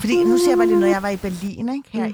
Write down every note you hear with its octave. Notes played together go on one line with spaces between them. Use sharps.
F4